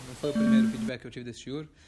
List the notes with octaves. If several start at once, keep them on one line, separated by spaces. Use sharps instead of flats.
D5
A3
A3